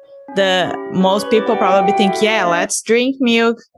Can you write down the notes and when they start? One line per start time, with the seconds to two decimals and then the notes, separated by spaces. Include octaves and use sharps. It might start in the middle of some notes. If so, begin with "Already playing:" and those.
Already playing: C#5
0.28 C#4
0.65 E4 G4
1.00 C#4 C#5 C#6
1.18 B4 B5
1.36 E4 G4 D5 D6
1.46 F#5
1.54 G4 G5
1.72 A3 G5
1.79 F#5
1.86 E5
1.93 F#4 F#5
2.08 E4 A4 E5
2.34 E5
2.44 A3 D4 D5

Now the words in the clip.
the most people probably think, yeah, let's drink milk,